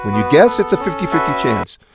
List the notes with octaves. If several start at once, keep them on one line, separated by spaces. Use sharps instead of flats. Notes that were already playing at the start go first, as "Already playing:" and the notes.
Already playing: F#4 B4
B3
A4
C#4
F#4 B4 E5
C#4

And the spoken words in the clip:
When you guess, it's a 50 50 chance.